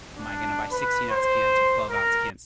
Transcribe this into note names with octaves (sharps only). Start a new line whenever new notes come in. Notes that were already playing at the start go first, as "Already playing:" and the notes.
D4
B4
C5
A#4